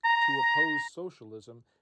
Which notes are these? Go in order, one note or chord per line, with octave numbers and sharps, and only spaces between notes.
A#5